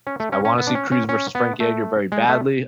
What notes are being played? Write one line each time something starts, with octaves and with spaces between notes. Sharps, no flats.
C#4
A3
C#4
C#4
B3
D4
C#4
C#4
C#4
B3
A3
G#3
A3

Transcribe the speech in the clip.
I want to see Cruz versus Frankie Edgar very badly.